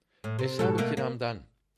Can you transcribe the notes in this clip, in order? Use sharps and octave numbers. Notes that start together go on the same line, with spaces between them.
A2
C3
G#2 B2 A4
B2 A3 A#3
A#3